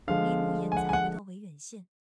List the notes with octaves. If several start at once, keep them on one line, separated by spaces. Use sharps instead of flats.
D3 F3 G#3 F5
G#5
F#5
G#5
F#5